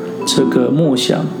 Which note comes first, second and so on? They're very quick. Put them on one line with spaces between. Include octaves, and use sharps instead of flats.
B3 C#4 F#3 E4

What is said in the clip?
这个默想